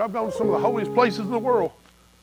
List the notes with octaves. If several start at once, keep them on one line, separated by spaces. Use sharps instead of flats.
C#5
C5
A#4
C#3 G#3 G#4
A#4